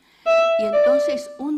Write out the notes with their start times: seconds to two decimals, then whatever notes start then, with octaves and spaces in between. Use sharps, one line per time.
0.27 E5
0.73 D5